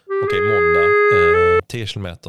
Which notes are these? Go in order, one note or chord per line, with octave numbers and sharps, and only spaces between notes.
G4
G#4
A4